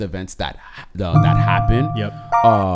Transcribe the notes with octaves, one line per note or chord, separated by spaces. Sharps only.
A2 D3 D#3 F5 D6
F5 A#5 D6